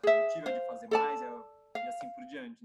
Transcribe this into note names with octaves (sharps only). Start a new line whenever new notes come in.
G#4 E5
C5 F5
A4 D5 A5
F5